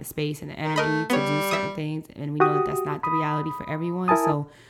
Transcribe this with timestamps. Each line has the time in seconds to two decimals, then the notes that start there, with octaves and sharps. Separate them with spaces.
0.64 D#3
0.76 A3 A#4 D#5 B5
1.10 G3 B3 C#5
1.51 E5 D#6
2.40 F#4 G4 D#6
3.03 B5 D#6
4.08 E4 A#4 G#5 A5 D#6